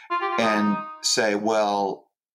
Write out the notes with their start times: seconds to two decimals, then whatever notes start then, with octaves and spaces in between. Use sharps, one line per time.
0.11 F4
0.21 G4
0.31 F4
0.43 D#4